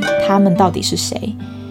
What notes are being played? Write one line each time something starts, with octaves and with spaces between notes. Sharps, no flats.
D5 F#5 G5